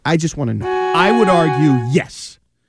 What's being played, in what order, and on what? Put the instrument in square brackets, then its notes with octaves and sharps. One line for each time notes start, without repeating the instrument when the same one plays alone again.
[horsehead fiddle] F#4 G#5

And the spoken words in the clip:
I just want to know. I would argue yes,